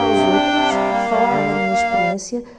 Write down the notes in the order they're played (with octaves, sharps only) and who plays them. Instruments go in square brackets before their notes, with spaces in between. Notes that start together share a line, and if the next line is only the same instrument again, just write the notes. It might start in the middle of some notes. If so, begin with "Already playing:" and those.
Already playing: [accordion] G2 [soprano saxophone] G5
[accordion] C3
D4
C3
[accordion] G3 [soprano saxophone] F5
[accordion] A#3
G3
D3
A#3
A#3
G3